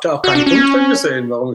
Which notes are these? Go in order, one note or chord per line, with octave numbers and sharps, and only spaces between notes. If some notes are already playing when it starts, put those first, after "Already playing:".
F#4
D4
C#4